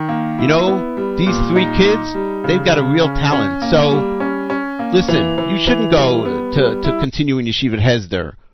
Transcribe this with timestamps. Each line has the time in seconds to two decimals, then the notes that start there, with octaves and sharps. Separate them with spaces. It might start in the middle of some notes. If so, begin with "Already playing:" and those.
Already playing: D#3
0.09 A#3
0.38 E4
0.67 B3
0.97 G3
1.26 A#2
1.56 D#4
1.85 D#4
2.14 G3
2.44 C#3
2.73 C#3
3.03 C#4
3.32 C#4
3.62 A#3
3.91 G3
4.20 C#4
4.50 C#4
4.79 A#3
5.08 E3
5.38 E3
5.67 E3
5.96 G3
6.25 B3
6.55 G3
6.84 E4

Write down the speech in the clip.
you know, these three kids, they've got a real talent. So, listen, you shouldn't go to, to continue in yeshiva Hesder